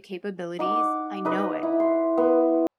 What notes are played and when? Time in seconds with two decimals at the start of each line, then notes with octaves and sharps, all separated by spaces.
0.59 D#4 F#5 D6
1.25 D#4 B4 D#5
1.63 E4
1.80 C6
2.18 B3